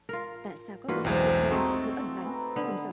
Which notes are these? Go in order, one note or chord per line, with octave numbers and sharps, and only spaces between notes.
F4 A#4
G2 E3 A#3 F4 F#4 B4
B1 E2 G#3 C4 E5 F5
G#3 A3 C4 D#4 F#4 G#4 A4
B4 G#5 A#5
D3 B3